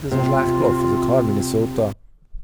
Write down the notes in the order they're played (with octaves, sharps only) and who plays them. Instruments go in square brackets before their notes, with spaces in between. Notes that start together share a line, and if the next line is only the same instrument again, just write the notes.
[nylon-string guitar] C3 [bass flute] F4